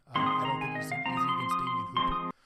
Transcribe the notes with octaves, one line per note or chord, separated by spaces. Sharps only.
D#3 G#3 C4 C6
D#6
C6
A#5
G#5
D#5
F5
F3 C4 A#5
D#6
C6
C6
D#6
C6
F3 G#3 C4 C6
D#6